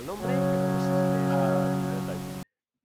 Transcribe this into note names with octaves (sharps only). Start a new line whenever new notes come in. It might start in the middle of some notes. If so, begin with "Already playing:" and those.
C#3 F#3